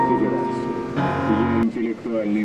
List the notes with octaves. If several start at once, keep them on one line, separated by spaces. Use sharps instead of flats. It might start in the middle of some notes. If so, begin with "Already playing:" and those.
Already playing: C3 F3 A#3 A#5
F#1 F#2 C#3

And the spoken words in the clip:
Федерации. Я интеллектуальный